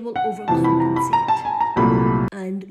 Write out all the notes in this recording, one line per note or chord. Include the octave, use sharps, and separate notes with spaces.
F#5
F2 C3 E3 A5
B5
A#5
B5
A#5
A5
G#5
A#5
C2 A#2 F#3 A3 B5